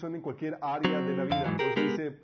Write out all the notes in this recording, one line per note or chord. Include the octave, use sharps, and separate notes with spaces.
F#3 C4
F2 D3 F5
G#2 B2 E3 F#3
G4 G#4 A#4
G#3 B3 G4 G#4 A#4